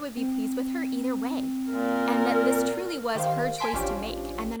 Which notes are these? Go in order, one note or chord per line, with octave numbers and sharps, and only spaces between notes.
C4
A#2 A#4
D#3 G4 C5 F5
G#5 A5 C6 B6 D7
A1 F3 C#4 D4 F4 G4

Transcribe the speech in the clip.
would be pleased with her either way, and that this truly was her choice to make, and that